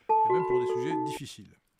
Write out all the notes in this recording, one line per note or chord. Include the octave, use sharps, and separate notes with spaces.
A4 A5
F#4
B5
F#4
A4
D#4